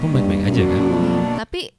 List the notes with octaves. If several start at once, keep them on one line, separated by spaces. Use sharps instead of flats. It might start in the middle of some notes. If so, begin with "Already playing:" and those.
Already playing: G#2 D#3 G3 A#3 C#4
G2
G2
F#2 B2 F#3 A#3 D4
F#2
F2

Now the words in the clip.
pun baik-baik aja kan. Hmm, tapi